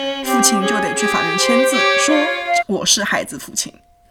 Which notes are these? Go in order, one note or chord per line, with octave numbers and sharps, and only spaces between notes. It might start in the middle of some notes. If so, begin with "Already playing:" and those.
Already playing: C#4
C4 G4
C#4 G#4
G4 G#4
C5
G4 C#5
F4
F5